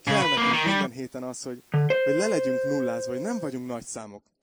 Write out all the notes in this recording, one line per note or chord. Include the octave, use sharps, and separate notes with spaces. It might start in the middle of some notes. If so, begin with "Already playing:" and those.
C#3
B4
A#3 B4
D#3
G3
D3
C5